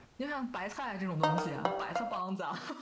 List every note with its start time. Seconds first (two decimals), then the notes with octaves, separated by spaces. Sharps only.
1.23 D#4
1.38 D#3
1.65 G3
1.95 F5